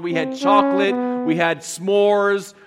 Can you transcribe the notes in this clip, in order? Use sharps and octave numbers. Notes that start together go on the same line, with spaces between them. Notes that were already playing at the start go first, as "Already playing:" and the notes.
C4
C#4
B3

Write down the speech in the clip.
We had chocolate. We had s'mores.